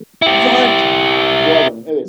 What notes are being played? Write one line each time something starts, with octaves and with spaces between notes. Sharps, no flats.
E4 G4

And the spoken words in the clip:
Zuhal. Zuhal Hanım. Evet.